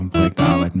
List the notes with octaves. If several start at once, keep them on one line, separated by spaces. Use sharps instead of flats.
E2 E4
C#3 E3 D4
C#4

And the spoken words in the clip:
ein Projekt, da arbeiten